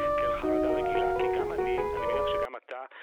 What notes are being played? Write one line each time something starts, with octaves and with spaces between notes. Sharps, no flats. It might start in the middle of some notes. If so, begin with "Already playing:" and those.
Already playing: D4 F4 D5
D#4 F#4 D#5
F#4 A#4
F5
F#4 A#4
B4
F#4 A#4
F4 G#4
F#4 A#4
G#4 B4
B4 D5
A#4
G#4 B4